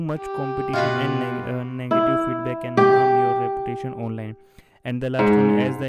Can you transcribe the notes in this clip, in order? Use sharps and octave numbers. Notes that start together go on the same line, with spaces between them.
G4
B2 F4 F#4 B4
E4
G4
G#2